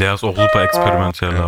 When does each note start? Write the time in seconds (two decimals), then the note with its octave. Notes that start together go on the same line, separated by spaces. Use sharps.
0.38 D#5
0.73 F3